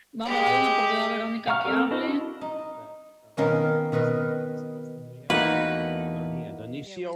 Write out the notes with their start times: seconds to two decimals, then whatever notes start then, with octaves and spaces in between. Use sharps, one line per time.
0.25 G#3 G4
1.47 F5 F#5 A#5 C#6 F6
1.65 C4 A4 A#4
1.91 D4 E4 F#4 D#5
2.41 D#4
3.37 B2 D#3 A#3 C#4
3.92 B2 D#3 B4 D#5
5.30 E2 A3 A#3 D#4 F#4 B4